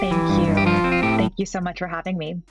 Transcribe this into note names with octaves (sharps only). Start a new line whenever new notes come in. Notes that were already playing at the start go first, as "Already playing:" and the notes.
Already playing: G4
E3
G2
G2
G4
F3 F4
C4
F4
A2 G4